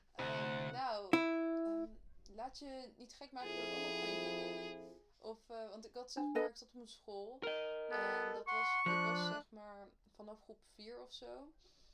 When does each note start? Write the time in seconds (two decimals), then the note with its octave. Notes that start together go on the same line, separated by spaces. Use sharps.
0.19 D2 C3 A3 E4 C5 D#5 F#5
1.13 E4
3.42 F2 F3 E4 G#4
6.17 D4
6.35 A4 B4 D#5
7.43 A#4 D#5
7.91 B3 A4
8.48 F#5 C6 C#6
8.86 F3 D4 F#6